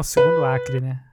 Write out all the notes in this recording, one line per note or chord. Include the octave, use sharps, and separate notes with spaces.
B4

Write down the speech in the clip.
o segundo Acre, né?